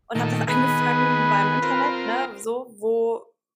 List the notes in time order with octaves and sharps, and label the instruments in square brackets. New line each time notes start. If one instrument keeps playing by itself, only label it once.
[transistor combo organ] A#2 D#3 A3
[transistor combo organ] D#3 B3 G#4 [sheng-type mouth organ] B4
[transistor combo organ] C4 F4 A#4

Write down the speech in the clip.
Und habe dann angefangen beim Internet, ne, so, wo